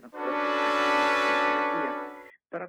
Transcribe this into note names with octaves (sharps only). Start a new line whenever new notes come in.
C#4 D4 F#4 A4 B4